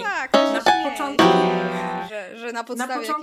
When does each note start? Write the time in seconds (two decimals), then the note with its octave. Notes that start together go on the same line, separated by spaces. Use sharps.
0.34 C#4 D#4 E5
0.66 F#5 G#5 A5
1.19 F3 F#3 B3 E4 F#4 G4